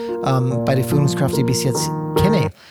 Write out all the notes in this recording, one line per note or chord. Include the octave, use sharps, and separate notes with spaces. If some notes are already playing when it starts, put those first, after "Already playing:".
Already playing: A#3
F4
A#2
F3
A#3
D#3
D#3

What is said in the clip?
ähm, bei der Führungskraft, die ich bis jetzt kenne,